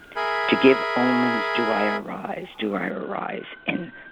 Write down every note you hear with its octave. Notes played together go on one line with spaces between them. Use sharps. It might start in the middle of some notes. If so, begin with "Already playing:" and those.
G#4 A#4 E5 G#5 B5